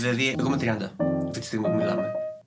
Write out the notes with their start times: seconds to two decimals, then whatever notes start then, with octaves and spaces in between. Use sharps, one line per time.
0.35 F2 D#3
0.99 F2 D#3 D5
1.65 A#2 F3 D#5
1.81 D#5
1.98 D#5
2.15 D#5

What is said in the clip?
Δηλαδή, εγώ είμαι 30 αυτή τη στιγμή που μιλάμε.